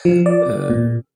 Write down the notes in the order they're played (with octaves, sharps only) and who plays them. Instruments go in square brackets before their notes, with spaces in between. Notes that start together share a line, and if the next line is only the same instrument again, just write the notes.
[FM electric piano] F3
D5
A#2